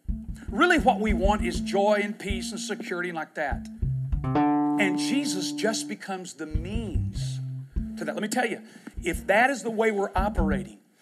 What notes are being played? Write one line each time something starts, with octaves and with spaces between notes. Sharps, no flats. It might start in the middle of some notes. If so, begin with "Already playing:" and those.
A3
A3
A#3
G3
A#3
A3
A#3
A3
A#3
A3
C3
D3
C3
D3
A#2
A2
G2
C3
A3
A#3
A#3
A3
G3
D3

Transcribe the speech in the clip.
Really, what we want is joy and peace and security and like that. And Jesus just becomes the means to that. Let me tell you, if that is the way we're operating,